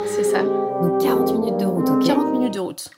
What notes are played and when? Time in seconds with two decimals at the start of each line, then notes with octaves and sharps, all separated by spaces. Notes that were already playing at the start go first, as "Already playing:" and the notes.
Already playing: G#2 G3 G#4
0.25 D3 G#3 C4 G4
0.63 C3 G3 C4
0.99 F2 D#3 G#3 C4
1.36 G2 D#3 G3 A#3
1.73 D3 G#3 C4
2.10 A#2 G3 C4 D#4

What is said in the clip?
C'est ça. Donc 40 minutes de route, ok 40 minutes de route.